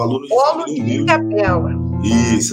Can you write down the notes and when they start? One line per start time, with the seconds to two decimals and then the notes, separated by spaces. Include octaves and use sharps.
0.79 A2
1.47 F2 B2
1.92 F3
2.10 A#2 F3 G3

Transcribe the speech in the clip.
aluno de Polo de Ilha Bela. Isso,